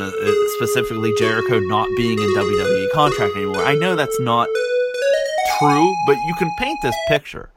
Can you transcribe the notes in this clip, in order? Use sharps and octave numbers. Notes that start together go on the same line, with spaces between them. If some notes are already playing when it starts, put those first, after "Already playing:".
Already playing: A4
G#4
F#4
G#4
F#4
G#4
G#4
B4
F#4
G#4
B4
A4
B4
B4
C#5
D#5
D#5
F#5
G#5
F#5
G#5
E5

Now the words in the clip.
uh, uh, specifically Jericho not being in WWE contract anymore. I know that's not true, but you can paint this picture.